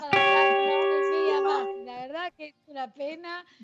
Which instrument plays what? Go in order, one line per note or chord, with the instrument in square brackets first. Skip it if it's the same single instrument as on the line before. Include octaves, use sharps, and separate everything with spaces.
[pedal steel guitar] G4 C#5